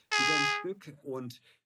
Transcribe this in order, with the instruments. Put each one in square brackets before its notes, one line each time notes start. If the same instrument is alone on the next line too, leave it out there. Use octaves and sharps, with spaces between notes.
[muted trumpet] G#4